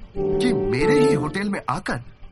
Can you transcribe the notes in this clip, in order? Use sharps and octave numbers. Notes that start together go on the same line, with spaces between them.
G2 D#3 F#3 A3 G4
D#2 D3 F3 A4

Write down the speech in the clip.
कि मेरे ही होटल में आकर